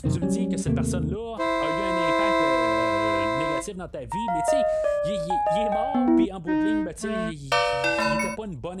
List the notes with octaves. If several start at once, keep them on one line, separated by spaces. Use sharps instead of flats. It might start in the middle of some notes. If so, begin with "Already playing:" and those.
F#2 C3 D#3 C4
F#3 G3 C#4
D#2 C3 A3 A#3
E4 C5
A#5
F5
D#5
D5
G#5
D#5
G5
B3
E4
D#4
A3
B4 D5 F5 A#5 D6
E4 D5
A3 D5 B5
C#7